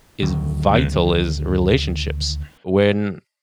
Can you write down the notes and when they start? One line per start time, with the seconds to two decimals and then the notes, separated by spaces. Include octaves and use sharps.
0.22 D2 D#3 F#3